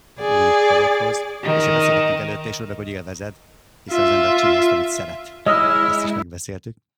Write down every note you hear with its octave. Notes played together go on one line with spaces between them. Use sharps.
G#4 D5
D#3
F4 E5
G#3 E4 C#5 D#5 E6 F6